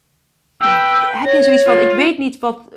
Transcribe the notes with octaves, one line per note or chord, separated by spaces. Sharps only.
B4 G5 E6
C#5 A#6
F4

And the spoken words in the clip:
heb je zoiets van: ik weet niet wat,